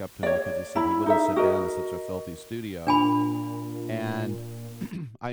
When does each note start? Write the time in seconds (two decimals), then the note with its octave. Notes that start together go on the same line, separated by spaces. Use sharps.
0.23 C#5 D5
0.76 E4 B5
1.06 D#4 A4 E5
1.36 F#4 A#4 D#5
2.87 A#2 D4 G#5 B5